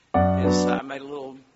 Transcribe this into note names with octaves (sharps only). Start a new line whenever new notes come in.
F#2 D5 F#5
F#3 B3 D4